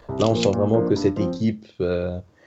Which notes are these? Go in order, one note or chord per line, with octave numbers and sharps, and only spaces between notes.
C2
A#2 F3 A#3
A#2
F3 A#3 D4
G2
F3 C4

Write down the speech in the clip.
Là, on sent vraiment que cette équipe, euh,